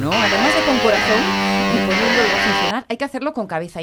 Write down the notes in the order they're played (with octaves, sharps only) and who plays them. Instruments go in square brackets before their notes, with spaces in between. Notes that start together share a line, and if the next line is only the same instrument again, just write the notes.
[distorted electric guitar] A2
G#2
G2
G#2
G#2
G2
F#2
F2
F#2
G2
G2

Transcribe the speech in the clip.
¿no? Además de con corazón, eh, poniéndolo a funcionar, hay que hacerlo con cabeza.